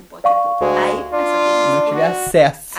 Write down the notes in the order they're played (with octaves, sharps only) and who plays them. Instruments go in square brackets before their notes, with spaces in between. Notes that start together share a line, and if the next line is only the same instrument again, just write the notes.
[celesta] D5 F5 C#6
[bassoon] D2 [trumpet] G#3
[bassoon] D4 [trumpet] F4
[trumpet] F#4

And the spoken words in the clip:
pote todo. Aí, essa aqui Não responde. tive acesso.